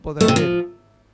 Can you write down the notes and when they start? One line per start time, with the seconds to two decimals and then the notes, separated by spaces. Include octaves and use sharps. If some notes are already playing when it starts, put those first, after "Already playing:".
0.21 A3
0.28 C3
0.36 F3